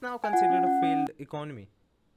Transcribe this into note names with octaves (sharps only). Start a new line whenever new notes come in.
G#5
F4 F#5
C#4
C#4 F#5
C#4